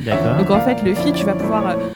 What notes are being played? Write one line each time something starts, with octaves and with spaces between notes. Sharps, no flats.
E2 D3 F3 C#5 E5
A#2 F3 A#3 D5 F5
F2 D3 F3 C#4 E4 D5
D5
C#5
A#2 F3 A3 E4 D5
C#5
C#5